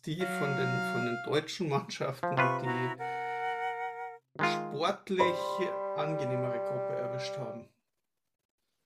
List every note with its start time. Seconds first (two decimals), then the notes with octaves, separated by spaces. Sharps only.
0.21 F#3 F5
2.23 F3
2.37 C3 F4 B4 B5 C#6
2.63 E4 F#4 A#5
2.99 A#4 F#5
4.39 D#3 G#3 F4
5.19 G3 C5 B5 C6